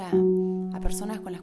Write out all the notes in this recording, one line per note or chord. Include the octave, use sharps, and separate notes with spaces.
F#3